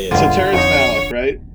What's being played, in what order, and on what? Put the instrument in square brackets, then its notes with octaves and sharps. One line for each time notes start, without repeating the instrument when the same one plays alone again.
[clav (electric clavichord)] C#2 G2 G#5 [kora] D3 F4
[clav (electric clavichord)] F2 D#4 [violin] C#5